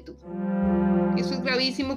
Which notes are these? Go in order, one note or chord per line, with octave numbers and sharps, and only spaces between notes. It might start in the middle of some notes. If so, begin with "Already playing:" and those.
F3 G3